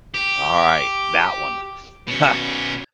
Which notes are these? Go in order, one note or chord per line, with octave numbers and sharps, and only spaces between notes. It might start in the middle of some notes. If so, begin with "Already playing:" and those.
G4
B2 C#4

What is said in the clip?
All right, that one.